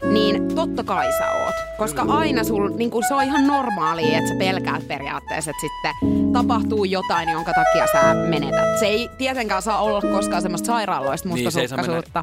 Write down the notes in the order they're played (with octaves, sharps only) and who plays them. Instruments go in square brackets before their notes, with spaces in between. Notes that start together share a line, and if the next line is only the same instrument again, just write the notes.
[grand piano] A2 F#3 C#4 [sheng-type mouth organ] C#5
[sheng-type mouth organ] F#5
E5
[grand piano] G#2 E3 A3 E4 G#4
[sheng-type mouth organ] F#5
G#5
A5
G#5
G#5
A5
[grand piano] B2 A3 C#4 [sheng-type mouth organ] A5
[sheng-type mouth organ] B5
A5
B5
[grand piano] F#2 C#3 G#3 D#4
[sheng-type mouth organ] B5
A5
G#5
F#5
E5
D#5
E5
[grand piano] A2 E3 A3
[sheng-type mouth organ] E5
D#5
D#5
C#5
[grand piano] G#3 D#4 G#4 [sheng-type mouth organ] D#5
[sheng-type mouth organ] C#5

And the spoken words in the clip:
niin totta kai sä oot. Koska Kyllä. aina sul, niinku, se on ihan normaalia, että sä pelkäät periaatteessa, että sitten tapahtuu jotain, jonka takia sä menetät. Se ei tietenkään saa olla koskaan semmoista sairaaloista Niin, se ei, mennä, mustasukkaisuutta.